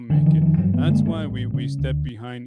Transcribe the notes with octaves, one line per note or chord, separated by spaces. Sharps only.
F1 D3 E3
D#3 F3
F1
D#3 F3
G2 E3 F#3
A3 B3
D3
G#3 A#3
A1 G3 A3
A1
C#3
D2